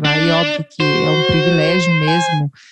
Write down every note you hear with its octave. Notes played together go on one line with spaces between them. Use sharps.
D4
F#4 C5
G#5